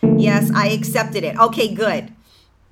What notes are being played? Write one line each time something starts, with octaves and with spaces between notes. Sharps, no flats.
D3 F3 A3 A#3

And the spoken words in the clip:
Yes, I accepted it. Okay, good.